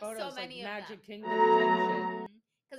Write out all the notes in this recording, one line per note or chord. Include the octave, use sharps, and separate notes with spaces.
F#3 A3 B3 A#5